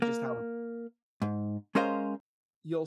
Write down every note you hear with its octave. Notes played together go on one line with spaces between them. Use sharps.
A#3
G#2
G#3 C#4 A#4 C5 D#5 F5